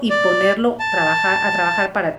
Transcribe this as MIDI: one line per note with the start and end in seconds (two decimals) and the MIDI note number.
0.10 0.53 74
0.80 1.84 81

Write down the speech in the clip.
y ponerlo a trabajar para